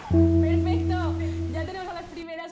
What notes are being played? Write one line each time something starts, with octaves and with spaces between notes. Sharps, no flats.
F2 E4